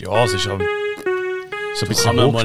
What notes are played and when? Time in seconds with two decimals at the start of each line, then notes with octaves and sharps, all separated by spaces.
0.15 F#4
0.60 G#4
1.06 F#4
1.52 G#4
1.98 A#4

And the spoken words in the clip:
ja, es ist ähm, so ein Du bisschen kann mal